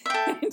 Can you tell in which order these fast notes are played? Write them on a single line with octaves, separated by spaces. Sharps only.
E5 G5 A4